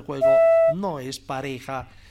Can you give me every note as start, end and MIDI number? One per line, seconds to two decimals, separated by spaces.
0.21 0.70 76